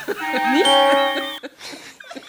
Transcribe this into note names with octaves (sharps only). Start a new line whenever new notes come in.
D#4 G5
C#4 G7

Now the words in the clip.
nicht